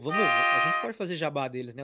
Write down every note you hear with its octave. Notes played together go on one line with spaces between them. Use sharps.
F4 G4 D#5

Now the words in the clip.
Vamos, a gente pode fazer jabá deles, né?